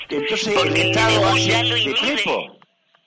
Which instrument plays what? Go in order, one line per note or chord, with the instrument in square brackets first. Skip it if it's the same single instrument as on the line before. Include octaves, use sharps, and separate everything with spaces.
[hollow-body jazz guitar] A4
[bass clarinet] A2 [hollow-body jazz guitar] G4 C#5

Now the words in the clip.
Entonces el Estado hace ya lo inhibe.